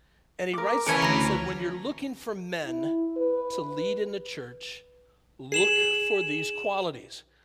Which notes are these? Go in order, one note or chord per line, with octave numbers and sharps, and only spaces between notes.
A#4 D6
C#3 E3 C#4 A5 B5 G#6 C#7 D7
D2 A#5 A#6
E4
B4
G#4 C7 E7 F#7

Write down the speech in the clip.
And he writes, said, when you're looking for men to lead in the church, look for these qualities.